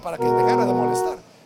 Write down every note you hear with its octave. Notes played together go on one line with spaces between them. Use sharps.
B2 G#3 B3 F#4 A#4
F#4 A#4